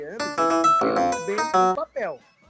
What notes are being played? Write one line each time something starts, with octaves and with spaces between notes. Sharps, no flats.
D4
E3
E3
E5
A1
F2
B4
D#4
F#3